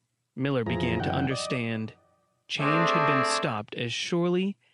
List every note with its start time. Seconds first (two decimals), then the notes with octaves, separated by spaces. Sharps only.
0.66 F2 E3 F3 G#4 A#5
1.00 F#2 D3 E3 F#5 G5
1.31 D5 D#5
2.59 A3 C4 D4 G#4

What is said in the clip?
Miller began to understand change had been stopped as surely